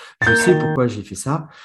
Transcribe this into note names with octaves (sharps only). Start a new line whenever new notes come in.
A6
A#3 G6
D#3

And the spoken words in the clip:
je sais pourquoi j'ai fait ça,